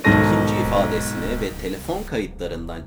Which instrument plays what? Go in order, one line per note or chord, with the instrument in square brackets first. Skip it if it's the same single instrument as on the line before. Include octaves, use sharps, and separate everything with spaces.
[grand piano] B1 G#2 D#3 A4 A#6 D#7